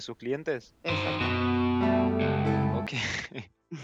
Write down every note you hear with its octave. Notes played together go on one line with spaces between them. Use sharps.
G2 D#3 C5
F#2 B2 F#4 D#5 C#6
G3 A3
C#2
C2 E4 A4